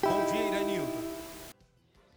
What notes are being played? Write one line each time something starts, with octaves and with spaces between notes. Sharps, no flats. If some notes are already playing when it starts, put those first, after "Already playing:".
D#4 E4 G4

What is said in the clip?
Bom dia, Iranildo.